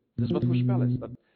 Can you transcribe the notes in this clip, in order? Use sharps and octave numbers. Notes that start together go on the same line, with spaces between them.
A#2
F3
B2